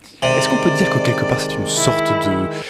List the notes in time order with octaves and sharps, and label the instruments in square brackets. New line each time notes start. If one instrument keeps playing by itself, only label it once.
[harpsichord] C3 [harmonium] D#3 G#3 [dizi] D5
[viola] E4